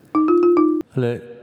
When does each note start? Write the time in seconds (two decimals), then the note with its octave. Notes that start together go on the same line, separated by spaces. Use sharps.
0.15 D#4
0.28 F4
0.43 F4
0.57 D#4